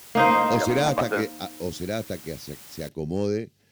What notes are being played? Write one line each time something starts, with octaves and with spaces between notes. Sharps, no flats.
A#3 D#4 C5